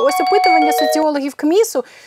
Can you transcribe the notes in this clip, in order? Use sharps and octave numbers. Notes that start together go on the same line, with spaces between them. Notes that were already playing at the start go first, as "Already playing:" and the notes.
Already playing: C#6
F#5
F#5
F#5
A#4
D#5